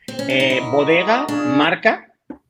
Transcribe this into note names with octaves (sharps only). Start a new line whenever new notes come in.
C4
C#4
D4
D#4
E4 F#4 A#4 D#5
C#4 D4 F4 G#4